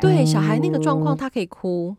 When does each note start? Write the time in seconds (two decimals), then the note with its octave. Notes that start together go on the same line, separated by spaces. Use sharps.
0.03 D#3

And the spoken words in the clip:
对小孩那个状况，他可以哭。